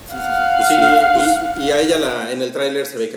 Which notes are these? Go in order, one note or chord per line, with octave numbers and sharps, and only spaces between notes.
F5 F#5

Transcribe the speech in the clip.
Sí, sí, sí. Pues sí, sí, pues- y, y a ella la, en el tráiler se ve que